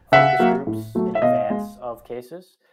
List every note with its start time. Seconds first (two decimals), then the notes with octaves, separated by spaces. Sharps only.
0.12 C#3 E5 F#5
0.39 F#3 A#3
0.67 A2
0.95 F#3 A3
1.15 E5
1.22 B2 D#5 F5
1.50 G#3